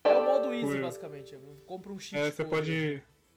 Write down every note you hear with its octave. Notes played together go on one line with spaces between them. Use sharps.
G4 A4 D5